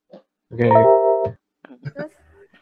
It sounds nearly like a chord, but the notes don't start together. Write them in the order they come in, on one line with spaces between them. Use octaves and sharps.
C5 A#5 E5 A#4 G4